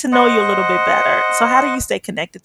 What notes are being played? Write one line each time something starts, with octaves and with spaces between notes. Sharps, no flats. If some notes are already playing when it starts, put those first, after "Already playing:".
C5 D#5 F#5